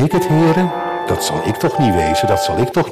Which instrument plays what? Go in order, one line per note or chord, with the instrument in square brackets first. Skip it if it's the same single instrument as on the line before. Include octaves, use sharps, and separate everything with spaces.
[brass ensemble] F#3 [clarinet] A5
[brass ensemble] D2 E3 F3
A#2 E3 G4
A4 D5 G5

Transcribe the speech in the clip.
ik het heren? Dat zal ik toch niet wezen, dat zal ik toch